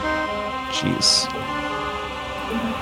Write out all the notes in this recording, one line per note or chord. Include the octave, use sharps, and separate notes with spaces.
D#4 C6
G#3
C4
D#4
G#3
C4
D4
G#4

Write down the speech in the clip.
Jeez.